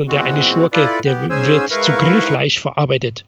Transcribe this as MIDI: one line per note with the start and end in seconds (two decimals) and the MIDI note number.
0.08 0.66 40
0.08 0.66 46
0.08 0.66 56
0.08 0.66 60
0.08 0.66 66
0.73 0.99 64
0.73 0.99 65
0.73 0.99 69
0.73 0.99 71
0.73 0.99 74
1.05 1.26 59
1.05 1.26 67
1.30 1.66 44
1.30 1.66 61
1.30 1.66 68
1.30 1.66 72
1.30 1.66 80
1.30 1.66 88
1.71 2.35 44
1.71 2.35 64
1.71 2.35 70
1.71 2.35 71
1.71 2.35 77
1.71 2.35 85